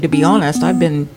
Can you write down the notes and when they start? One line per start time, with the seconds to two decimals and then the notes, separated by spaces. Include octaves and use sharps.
0.13 C#4
0.55 B3